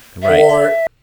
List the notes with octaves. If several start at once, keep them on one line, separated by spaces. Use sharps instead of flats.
E5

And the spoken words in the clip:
Right. or